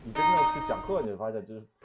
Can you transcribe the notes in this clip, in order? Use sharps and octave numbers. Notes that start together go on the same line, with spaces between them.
D#4